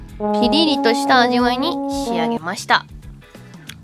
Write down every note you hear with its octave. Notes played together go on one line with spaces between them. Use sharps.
G#3
C#4
B3
C#4
A#3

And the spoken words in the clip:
ピリリとした味わいに仕上げました。